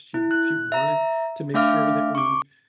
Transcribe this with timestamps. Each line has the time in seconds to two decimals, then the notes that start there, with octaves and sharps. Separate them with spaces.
0.14 E4
0.31 F#6
0.72 E5 A#5
1.54 A3 D4 E5 F5 D6 F6
2.15 C#6 D6